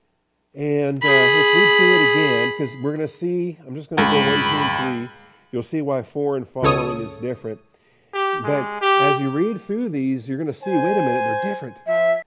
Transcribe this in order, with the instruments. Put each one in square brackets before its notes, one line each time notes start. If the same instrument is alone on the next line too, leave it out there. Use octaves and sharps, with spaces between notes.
[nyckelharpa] G#4 B5
[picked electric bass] D1 G2 G#3 [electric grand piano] C#2 [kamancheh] B5
[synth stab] G#1 C#2 C#3 A4 C#5 D#6
[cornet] G4
G#3
G4
[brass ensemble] C5 G#5
[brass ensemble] F3 [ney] E5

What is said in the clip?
And uh, let's read through it again because we're going to see, I'm just going to go one, two, and three. You'll see why four and following is different. But as you read through these, you're going to see, wait a minute, they're different.